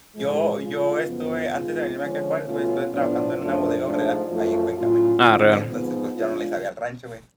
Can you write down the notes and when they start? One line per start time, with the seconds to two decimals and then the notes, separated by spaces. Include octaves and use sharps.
0.16 A2 F3 G#3
0.62 C#3 G#3 C#4 F4
1.07 F#2 D3 F3 B3
1.54 G#2 G#3 B3 F4
2.01 D3 F3 G#3 C#4
2.47 B2 A3 C#4 F4
2.92 A2 F3 B3 D4 F4
3.39 F#2 F3 A3 D4 F4
3.85 G#2 F3 A3 D4
4.30 F#2 F3 A3 F4
4.77 A2 F#3 C#4 F4
5.23 F2 D3 F3
5.70 G#2 F3 B3
6.16 C#3 G#3 D4 F4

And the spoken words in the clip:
Yo, yo estuve, antes de venirme aquí a Juárez, güey, estuve trabajando en una bodega horrera ahí en Cuencamé. Ah, raro. Entonces, pues yo no le sabía al rancho, güey.